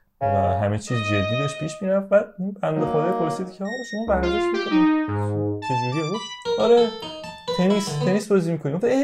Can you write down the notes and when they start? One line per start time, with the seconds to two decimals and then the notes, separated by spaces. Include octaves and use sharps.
0.21 C#3
0.90 D#5
2.76 E3 F#3 A#3 D#4
3.65 A#6
4.07 C#2
4.22 F4
4.53 G4
4.71 D#4
5.08 G#2
5.62 A5
5.92 D6
6.14 B5
6.45 A#4
6.60 A#4
6.78 A4
7.02 D#4
7.24 A5
7.48 B4
7.70 E4
7.87 D3
8.01 B3